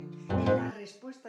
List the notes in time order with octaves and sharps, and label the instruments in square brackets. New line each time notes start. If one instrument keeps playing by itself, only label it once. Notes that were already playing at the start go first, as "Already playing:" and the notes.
Already playing: [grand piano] D3 F3
[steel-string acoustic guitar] G2 [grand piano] A#2 G3 C4
[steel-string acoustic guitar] G#2